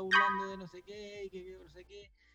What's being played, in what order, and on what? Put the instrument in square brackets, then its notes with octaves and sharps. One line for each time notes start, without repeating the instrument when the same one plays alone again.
[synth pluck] B5 C#6 D#6 G6 G#6 A#6